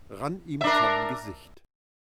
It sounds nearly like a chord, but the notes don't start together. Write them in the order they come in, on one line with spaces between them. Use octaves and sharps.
E5 D4 A#4